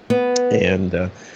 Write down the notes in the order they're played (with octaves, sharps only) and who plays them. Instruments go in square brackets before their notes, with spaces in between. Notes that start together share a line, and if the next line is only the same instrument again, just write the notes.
[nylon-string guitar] B3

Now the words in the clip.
And uh,